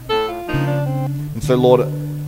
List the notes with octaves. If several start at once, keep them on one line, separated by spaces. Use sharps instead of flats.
A2 A4
F4
F3 A#3 D#4
D4
C4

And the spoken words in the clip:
And so, Lord,